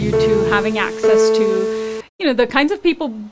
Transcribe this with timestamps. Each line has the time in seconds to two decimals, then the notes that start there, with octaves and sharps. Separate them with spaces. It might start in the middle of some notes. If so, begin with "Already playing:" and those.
Already playing: D2 C3 F3
0.13 A3
1.03 A3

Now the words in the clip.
you to having access to you know, the kinds of people